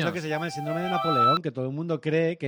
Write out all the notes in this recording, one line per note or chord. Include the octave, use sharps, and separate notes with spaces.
G5
E5
G5
D6
E6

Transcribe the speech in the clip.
es lo que se llama el síndrome de Napoleón, que todo el mundo cree que